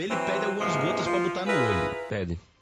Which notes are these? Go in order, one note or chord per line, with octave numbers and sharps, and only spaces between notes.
E3 F#3 C4
G#2 C3 E3 F3 G#3 A#3
F3
E4 F4 G#4 A#4 B4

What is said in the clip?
ele pede algumas gotas para botar no olho. Pede.